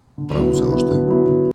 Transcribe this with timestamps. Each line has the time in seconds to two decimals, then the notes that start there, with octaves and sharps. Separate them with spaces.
0.18 D3
0.36 F#3 B3 E4
0.53 D3
0.71 F#3 B3 E4
0.90 D3
1.07 F#3 B3 E4
1.26 D3